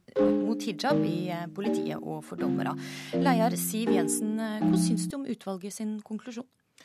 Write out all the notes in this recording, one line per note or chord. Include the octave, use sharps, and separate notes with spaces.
G#3 D4 G#4 C5
D#3 G#3 D#4 A#4 D5
A#3 D#4 G4 D5
D3 G3 C4 F4
F3 C4 F4 A#4 D5
A#3 D4 G4 A#4
F3 G#3 D#4